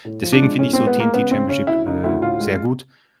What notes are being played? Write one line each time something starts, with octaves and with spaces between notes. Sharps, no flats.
A2
F3
D4
G#3
A2 C#4
G#3 C4
B3
G#3 A#3
C#3 B3
C#3 C4
C#3 C#4
D2 E4
C#3 D#4
D2 E4
A2 F4
G#3